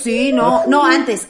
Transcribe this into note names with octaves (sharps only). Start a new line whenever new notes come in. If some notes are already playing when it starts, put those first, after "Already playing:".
B4
C#5
D#5
E5
F#4
E4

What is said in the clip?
Sí, no, no, antes.